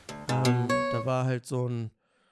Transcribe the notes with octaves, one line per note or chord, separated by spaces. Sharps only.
D2
G#2
B2
C#5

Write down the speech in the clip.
Ähm, da war halt so ein,